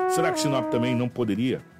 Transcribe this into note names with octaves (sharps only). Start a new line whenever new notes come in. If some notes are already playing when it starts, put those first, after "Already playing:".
Already playing: F#4
D#4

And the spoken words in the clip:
Será que Sinop também não poderia